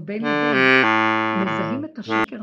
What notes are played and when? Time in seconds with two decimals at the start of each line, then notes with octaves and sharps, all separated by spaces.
0.23 D3
0.53 C3
0.83 A2
1.45 A2
2.08 A2